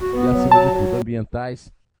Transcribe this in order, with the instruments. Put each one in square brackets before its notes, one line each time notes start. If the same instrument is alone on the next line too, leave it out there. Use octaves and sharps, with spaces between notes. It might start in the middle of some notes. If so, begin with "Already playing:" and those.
Already playing: [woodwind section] F#4
B3
F#3
[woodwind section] F#3 [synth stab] A5
[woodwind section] F#3